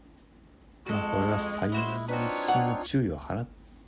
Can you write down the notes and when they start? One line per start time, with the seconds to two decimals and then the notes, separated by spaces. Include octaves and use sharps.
0.86 F2 G#3 F#4 A4 C#6
1.72 C#4 E4 F#4 C5
2.08 C4 D4 D#4 F4 F#4 B4 C#5
2.48 F#5